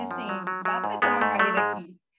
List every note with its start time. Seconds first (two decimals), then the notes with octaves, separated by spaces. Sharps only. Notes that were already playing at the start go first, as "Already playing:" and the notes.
Already playing: F#2
0.11 F3
0.29 F#3
0.47 F#3
0.65 F#3
0.84 G#2
1.02 G#2 G#3 B3
1.21 G#2 A3
1.39 F#3 A3
1.57 G#2 G#3